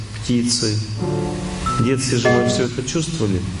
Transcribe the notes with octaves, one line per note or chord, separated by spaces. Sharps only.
D3 F3 F#3
B2 E6
F#2 B2 G3 G#4 D#5 F#5